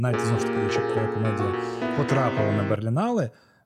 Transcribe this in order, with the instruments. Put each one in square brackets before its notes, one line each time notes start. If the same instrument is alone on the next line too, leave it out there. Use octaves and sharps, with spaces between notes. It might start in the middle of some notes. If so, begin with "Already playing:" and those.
[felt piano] G4
[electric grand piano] A#2 [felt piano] G#4
[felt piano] G4
[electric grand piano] A#3
[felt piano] G4
[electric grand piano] A#2
[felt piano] G#4
A4
[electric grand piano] A#2 [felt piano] G#4
[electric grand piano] A#2
[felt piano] F#4
[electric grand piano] A#2
[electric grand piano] B3 [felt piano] E4
[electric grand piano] C3 [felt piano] E4
[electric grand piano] D#3 [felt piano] E4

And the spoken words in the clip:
Навіть знову ж таки, якщо б твоя комедія потрапила на Берлінале, е,